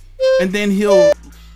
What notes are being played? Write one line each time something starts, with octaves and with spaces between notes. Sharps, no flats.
C5
D5